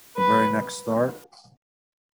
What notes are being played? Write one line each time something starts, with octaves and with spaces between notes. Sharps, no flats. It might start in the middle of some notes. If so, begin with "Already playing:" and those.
B4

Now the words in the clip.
the very next start?